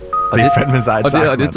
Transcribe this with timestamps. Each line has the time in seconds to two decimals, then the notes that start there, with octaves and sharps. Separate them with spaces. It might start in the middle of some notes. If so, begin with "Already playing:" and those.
Already playing: F#4 A#4 C#5
0.13 D#6
0.39 F5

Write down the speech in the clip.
Og det er fandme sejt og det, sagt, og, det, mand.